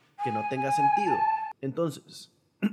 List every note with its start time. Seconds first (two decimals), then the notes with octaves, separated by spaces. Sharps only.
0.19 G#5
1.06 A5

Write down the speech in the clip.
que no tenga sentido. Entonces,